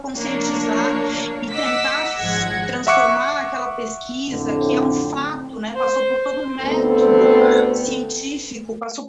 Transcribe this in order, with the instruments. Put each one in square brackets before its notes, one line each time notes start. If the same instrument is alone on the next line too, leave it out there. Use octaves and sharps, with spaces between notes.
[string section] F3 A#3 D4 A#4 C#5
D#5 F#5 D6 E6 B6
G#1 F3 G#3 F#5 G#6 A#6
[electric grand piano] E5 F#5 C#6 D6 F#6 C#7
[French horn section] F2 A2 D3 [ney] C4
[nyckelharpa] C5
[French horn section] D2 B3 C4 A4